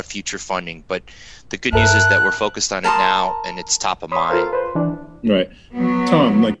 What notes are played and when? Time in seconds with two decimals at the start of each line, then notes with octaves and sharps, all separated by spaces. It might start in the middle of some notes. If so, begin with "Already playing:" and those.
1.73 G2 A#4 E5 A5 F#6
2.84 A#4 A5 C6 D#6
4.12 C#5 B5 C6 D#6
4.29 F4 A4 A#4 C5 F5
4.53 B4 C5
4.75 E3 D4
5.74 F#3 B3